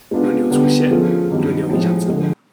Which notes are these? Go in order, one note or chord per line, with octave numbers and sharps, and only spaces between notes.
G#3 B3 D4 F4
D3 G3 B3 D4
F3 A3 C#4 F4 G#4
G2 D#3 F#3
A2 F3 G#3
D3 F3 G#3